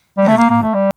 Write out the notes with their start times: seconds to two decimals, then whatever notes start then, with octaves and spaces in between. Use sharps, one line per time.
0.18 G3
0.28 A3
0.38 A#3
0.50 A#3
0.62 A3
0.74 G3